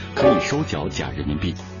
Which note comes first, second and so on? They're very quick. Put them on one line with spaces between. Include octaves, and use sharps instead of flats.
G#4 C#5 D5 G4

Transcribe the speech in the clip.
可以收缴假人民币。